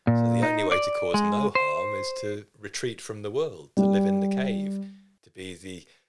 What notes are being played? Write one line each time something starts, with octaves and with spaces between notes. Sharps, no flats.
A#2
D#4
D5
G#3
C5
G3